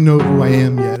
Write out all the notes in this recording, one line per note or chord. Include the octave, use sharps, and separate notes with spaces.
F#2 C#3 F#3 G#4
G4